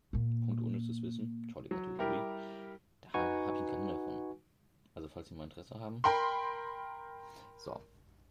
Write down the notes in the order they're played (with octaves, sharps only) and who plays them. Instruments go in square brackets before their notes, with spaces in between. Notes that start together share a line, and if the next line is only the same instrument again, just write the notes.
[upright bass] A#2 A#3
[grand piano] F#3
G3 E4 G4 A#4
[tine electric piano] D#4 F#4 B4 F#5 G#5 C#6
[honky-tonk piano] A#4 G5 B5 C6